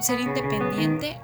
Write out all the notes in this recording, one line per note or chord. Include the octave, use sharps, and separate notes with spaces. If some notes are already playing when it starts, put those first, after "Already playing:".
Already playing: F#5
B3
C#3
C#3
B3
D#3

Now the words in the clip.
ser independiente,